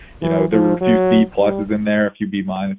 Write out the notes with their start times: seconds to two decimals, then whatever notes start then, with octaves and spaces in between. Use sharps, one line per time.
0.23 E3
0.53 F3
0.81 F#3
1.40 G3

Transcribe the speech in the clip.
you know, there were a few C pluses in there, a few B minuses,